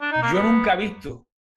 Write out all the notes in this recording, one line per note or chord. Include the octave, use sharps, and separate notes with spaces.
D4
D#4
A#3
B3